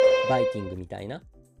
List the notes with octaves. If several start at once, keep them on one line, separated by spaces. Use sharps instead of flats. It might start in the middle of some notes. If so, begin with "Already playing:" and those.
Already playing: C5